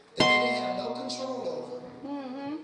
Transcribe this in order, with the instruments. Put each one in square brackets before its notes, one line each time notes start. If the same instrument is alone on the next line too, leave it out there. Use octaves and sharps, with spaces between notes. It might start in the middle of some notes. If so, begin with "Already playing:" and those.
[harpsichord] B2 [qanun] C6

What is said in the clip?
that they didn't have no control over, mm-hmm.